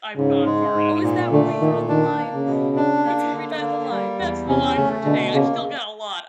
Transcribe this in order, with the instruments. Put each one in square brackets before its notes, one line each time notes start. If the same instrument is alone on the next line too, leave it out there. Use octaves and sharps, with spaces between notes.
[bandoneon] G#2 [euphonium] C#3
[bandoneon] G#3
G#2
A#2
[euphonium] D3 [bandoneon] A3
[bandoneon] A#2 [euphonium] D#3
[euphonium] D#3 [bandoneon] D4
[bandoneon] A#3
[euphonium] C#3
[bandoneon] B2
D4
A#3
D3
A#3
G3
E2
[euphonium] C3 [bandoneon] C#4
[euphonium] C#3 [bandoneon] A3
[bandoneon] B2 [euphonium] D3
[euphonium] C#3 [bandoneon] A#3